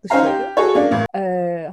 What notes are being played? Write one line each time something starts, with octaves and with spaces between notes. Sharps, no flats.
C#4 D#4 C5 F5 A#5
G4
F#4 G#4 A4 C#5
A#3 C#4 D4
A1 A#3